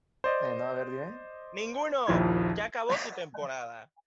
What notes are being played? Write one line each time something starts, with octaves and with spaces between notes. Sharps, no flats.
C5 D5 D#5
A#1 D#2 F3 E4 G#6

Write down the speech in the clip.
Eh, no, a ver, dime. Ninguno, ya acabó su temporada.